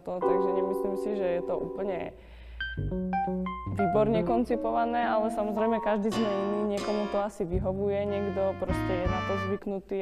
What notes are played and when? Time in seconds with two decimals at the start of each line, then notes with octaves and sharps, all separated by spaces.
0.21 C#4 F#4 G4 B4 B5 C6
2.61 G6
2.78 G1
2.91 F#3
3.13 G5
3.27 F#3
3.46 C6
3.66 G2
3.79 F5
3.94 C#3
4.14 F3
4.27 F4
4.49 D#4 C#5
5.02 A3 A#3 E4 F5
5.55 A4 A#5 C#6
6.12 A#2 D#3 G#3 D4 F4 F#4
6.77 G3 G#3 C#4 F4
7.53 F#2 C#3
8.08 F4
8.68 A1 B3 D#4 F4
9.05 G2 A3 D5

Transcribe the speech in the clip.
to, takže nemyslím si, že je to úplne výborne koncipované, ale samozrejme každý sme iný, niekomu to asi vyhovuje, niekto proste je na to zvyknutý,